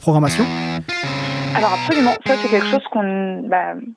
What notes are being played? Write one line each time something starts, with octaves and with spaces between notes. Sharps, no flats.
E2
F4 F5
C#3 C4
B2 A#5
A4 A#4
G#3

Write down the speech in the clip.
programmation. Alors absolument, ça c'est quelque chose qu'on, bah,